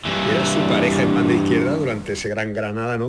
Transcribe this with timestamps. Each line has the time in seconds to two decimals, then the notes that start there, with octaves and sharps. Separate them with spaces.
0.05 G2 E3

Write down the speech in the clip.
que era su pareja en banda izquierda durante ese gran Granada ¿no?